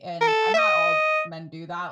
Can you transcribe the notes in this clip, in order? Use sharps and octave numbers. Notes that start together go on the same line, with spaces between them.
A#4
A4
E5
D#5